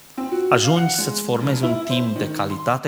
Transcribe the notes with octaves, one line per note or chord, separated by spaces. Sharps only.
C4
F#4
F5
F#5
G#3
F1
E4
C5
D#3
C6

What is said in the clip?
ajungi să-ți formezi un timp de calitate